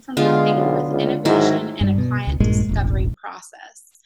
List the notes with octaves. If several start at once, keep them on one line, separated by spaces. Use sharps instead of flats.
D3 G#3 B3 F4
B1
C#2
G#2 D#3 F#3 E4
G2 G3
B2
C#2
A#1 G2 A#2 G#3
E1 A1